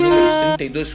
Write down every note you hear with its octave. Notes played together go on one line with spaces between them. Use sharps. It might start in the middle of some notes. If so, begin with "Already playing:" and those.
Already playing: F4
D#4